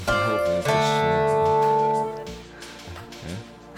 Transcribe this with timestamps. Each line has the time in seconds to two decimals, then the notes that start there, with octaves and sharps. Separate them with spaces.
0.07 F4 C5 D5
0.65 D3 A3